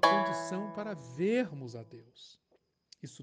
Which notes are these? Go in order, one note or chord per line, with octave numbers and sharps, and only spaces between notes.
E3 B4 C#5 G#5 B5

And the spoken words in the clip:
condição para vermos a Deus. Isso